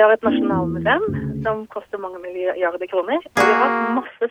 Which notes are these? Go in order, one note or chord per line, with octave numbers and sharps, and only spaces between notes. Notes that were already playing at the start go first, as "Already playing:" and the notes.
A#3 C4 D4 E4
E2 E3 A#3
D2 C#3
A#3 F#4 G#4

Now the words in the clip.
har et nasjonalmuseum som koster mange milliarder kroner, og vi har masse